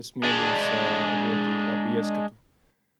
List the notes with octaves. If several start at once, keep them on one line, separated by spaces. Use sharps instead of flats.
G#3 D4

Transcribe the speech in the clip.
esmu ieguvis ļoti labu ieskatu.